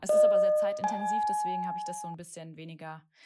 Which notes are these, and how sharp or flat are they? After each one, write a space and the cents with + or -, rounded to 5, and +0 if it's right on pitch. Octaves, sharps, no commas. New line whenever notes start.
D#5 -35
G#5 +25